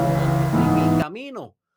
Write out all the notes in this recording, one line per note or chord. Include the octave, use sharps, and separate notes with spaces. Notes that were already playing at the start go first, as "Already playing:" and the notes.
Already playing: C#2 C#3 E3
G#2 E3 B3